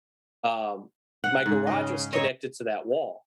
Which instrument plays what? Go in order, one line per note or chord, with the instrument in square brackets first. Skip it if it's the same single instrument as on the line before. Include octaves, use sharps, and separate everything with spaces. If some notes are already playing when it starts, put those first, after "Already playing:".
[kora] F#5
G#2
[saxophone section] C#3 [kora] D#5
[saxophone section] C4 D#4 C#5 [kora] D#5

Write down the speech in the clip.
um, my garage was connected to that wall.